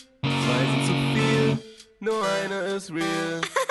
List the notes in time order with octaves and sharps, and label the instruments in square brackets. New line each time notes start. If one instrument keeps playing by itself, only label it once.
[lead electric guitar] C#3 A#3